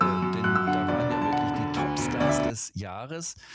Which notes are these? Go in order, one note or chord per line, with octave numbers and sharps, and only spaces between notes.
F#2 E6
F#2
F#2 F#6
E6
D3 F#5
E1 D5
D5
D3 A5
A5
D3 F#5
D3
D2
E1
D2 D5
E5